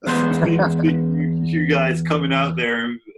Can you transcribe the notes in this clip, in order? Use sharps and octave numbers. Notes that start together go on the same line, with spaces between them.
E2 G#3 B3 C5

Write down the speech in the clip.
you, you, guys coming out there